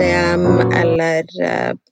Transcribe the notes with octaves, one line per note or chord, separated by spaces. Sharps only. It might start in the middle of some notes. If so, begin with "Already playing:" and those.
Already playing: F2 D#3 A#3 D#4
A#2 F#3 C#4 F#4 B4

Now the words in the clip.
DM, eller uh,